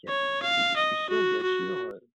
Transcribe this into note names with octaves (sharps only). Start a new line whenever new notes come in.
C#5
F5
D#5
F#4
F#4